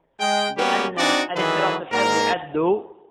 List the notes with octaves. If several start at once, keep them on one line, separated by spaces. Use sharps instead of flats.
G#3 G5
G3 A#3 B3 C#4 F#4 G4
C4 D4 D#4 F#4 D5
D#3 E3 F#3 G#4 A4 B4
G#2 A#3 A#4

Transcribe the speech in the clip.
بأن الاشتراط في الحيض يعد